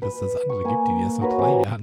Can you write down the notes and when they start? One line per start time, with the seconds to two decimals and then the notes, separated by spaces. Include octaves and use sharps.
0.02 B4
0.49 C#6
0.64 A#3 G#5
1.21 F#4 A#4 B4 C#5
1.38 C3 E3